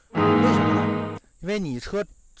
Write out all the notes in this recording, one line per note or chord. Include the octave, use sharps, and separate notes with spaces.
G#2 D#3 E3 G#3 A#3 D#4